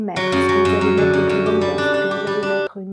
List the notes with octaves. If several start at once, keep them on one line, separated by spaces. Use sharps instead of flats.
F#3
F#2
F#3
F#2
F#2
D3
F#2
F#2
G4
G3
D4
D4
G4
G3
D4